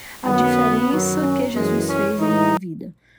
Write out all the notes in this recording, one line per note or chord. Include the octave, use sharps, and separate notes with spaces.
F#2 D#3 F#3 B3
F#2 D#3 F#3
C#4
F#2 E3 G#3
C#4
A2 E3 D#4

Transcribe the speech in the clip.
a diferença que Jesus fez em minha vida.